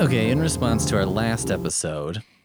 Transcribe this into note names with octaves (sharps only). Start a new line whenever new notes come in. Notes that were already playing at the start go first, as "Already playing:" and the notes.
Already playing: A1 G2 F3
E1 C5
C5
D2 C3 F3
G4
C2 F4
C3 F3 E4